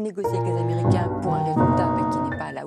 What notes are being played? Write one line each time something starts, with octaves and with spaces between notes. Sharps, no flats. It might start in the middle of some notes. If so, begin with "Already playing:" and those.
A#2 A#4
B1 G2
D#3
F#1 B2 D#4
A6